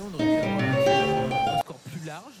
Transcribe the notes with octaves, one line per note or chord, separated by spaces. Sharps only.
D#4
G3
C3
C#5
G4
D2
C3
G5
F5